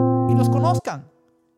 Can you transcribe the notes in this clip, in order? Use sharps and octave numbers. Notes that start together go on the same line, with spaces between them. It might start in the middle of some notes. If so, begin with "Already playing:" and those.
Already playing: A#2 C4
A#2